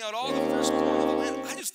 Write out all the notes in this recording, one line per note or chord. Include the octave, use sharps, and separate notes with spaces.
D#2 C4 C#4